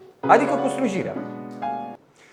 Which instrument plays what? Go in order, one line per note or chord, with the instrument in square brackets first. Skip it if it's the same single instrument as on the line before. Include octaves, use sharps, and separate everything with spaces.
[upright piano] C#3 F#3 C#4 G#4 B4
B4 D5
C#5 F5
D5 F#5
B2 G#3 B3 D4
F5 G#5